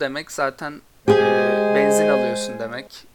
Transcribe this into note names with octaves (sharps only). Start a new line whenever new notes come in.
G#3 G4 G#4 C5 G#5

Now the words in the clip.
demek zaten e, benzin alıyorsun demek.